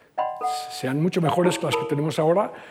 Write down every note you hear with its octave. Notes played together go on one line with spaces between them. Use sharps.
D5 D#5 F#5 G5 B5 C6
A4 F#5
D5 F5
E4 G4 G#4 C#5 D5 A5
A4 A#4 A5 B5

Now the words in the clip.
sean mucho mejores que las que tenemos ahora